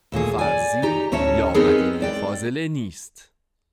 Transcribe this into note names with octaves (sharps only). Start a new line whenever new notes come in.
D#2 A#2 A3 G#4
D5 G#5
D#4 G4 A#5
D2 A2 C#4 C#5 E5 A5
B3 C4 D#4 G4 G#4 A#4
G#3 D5 G5